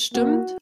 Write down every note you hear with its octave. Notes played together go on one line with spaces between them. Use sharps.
A#3 F#4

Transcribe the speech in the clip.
stimmt,